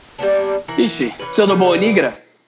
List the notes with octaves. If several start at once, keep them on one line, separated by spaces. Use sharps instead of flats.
G3 A#3 B3 D4
E3 A#4 F#5
E3 G3 C#4 B4
C#3 E3 G3 B3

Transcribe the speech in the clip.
Ixi, pseudoboa